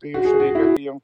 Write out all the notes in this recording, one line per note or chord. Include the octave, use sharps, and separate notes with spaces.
F#4
G#4
F#4
E4